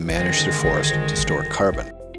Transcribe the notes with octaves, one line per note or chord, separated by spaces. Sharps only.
G2 D3 D#3 G#3 A#6